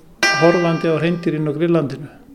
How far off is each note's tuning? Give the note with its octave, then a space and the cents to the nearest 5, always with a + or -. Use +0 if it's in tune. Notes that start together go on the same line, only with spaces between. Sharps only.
G4 +15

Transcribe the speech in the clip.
horfandi á hrindýrinu og Grílandinu